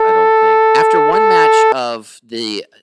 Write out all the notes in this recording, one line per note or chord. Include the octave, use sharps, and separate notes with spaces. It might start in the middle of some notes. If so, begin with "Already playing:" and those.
Already playing: A4
A4